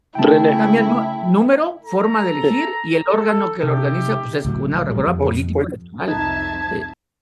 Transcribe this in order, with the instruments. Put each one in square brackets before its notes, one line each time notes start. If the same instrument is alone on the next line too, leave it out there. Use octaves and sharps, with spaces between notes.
[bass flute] C#3 [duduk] A3 [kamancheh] E4 [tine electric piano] G5 A5
[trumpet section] A4 A#5
A4
[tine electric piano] C3 [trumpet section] D#4 G4 E5
[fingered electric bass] C#2 A2 F#3
A1 G3
F2
[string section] C2 F2 E5 [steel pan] D#4 [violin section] A5 [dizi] G#6